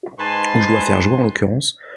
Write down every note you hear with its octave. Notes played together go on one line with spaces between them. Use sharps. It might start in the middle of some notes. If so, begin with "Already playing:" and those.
G#2 B4 G#5 A5 C6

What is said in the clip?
où je dois faire jouer en l'occurrence,